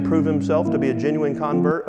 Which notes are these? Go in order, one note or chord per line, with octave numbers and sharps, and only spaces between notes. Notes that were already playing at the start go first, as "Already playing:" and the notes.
Already playing: G#2 G3 C#4
E3 A#3 E4
F3 C4 F4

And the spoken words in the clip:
to prove himself to be a genuine convert,